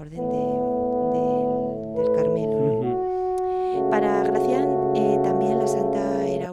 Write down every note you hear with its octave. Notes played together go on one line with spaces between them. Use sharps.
A2 A3 B3
B4
A4
F#4
C#2 C#3 A3